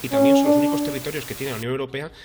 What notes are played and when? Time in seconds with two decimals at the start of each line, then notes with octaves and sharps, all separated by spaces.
0.12 C#4
0.45 D4